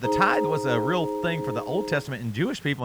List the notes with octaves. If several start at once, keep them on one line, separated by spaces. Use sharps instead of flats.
D#4 G#4 C5 A#5